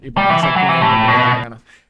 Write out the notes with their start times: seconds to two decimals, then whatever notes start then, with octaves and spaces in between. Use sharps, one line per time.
0.17 G3
0.30 E3
0.43 E3
0.56 F#3
0.69 E3
0.81 A2
1.08 B2